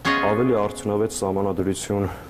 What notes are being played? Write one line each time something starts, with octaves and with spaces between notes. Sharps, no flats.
B3 C#4 F4 G#4 C#5 D#5